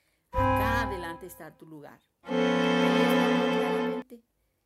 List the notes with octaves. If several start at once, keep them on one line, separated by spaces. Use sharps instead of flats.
B1 G2 C4 C5 G#5 B5
F3 B3 C#4 A4 C5